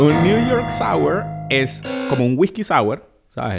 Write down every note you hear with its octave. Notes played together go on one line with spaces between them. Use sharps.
G#1 E2 A#2 B3 D#4 E5 F5
C4 B4 C#5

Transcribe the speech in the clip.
un New York Sour es como un whisky sour, ¿sabes?